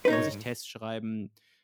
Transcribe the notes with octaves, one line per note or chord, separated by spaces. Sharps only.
D#4 A#4 B4 C#5